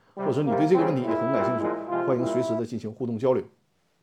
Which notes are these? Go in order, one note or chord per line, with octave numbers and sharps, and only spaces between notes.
C3 G3
C3 G3 A#3
C#3 G3 C4
A#2 G#3 E4
A#2 G3
A#2 F3 G#3
C3 F3 G#3 F4
A#2 G3 E4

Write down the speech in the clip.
或者说你对这个问题也很感兴趣，欢迎随时的进行互动交流。